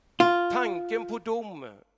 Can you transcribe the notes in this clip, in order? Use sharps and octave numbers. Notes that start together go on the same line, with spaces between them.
F4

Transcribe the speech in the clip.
Tanken på dom